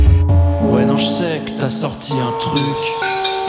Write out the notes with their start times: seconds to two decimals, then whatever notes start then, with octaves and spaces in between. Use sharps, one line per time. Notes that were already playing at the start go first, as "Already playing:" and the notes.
Already playing: C#3 D4
0.60 A1 A2 G#3 C#4 G#4